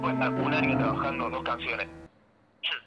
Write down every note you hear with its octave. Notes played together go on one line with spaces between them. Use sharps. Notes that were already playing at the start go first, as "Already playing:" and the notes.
Already playing: C3 A3
A3
D3 F#3
C#3
D#2 C3
C#3
E3
B3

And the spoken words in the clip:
puedes estar un año trabajando dos canciones,